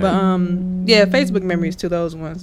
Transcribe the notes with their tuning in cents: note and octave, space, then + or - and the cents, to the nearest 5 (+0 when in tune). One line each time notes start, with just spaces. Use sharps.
F#3 -15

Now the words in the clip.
But um, yeah, Facebook memories to those ones.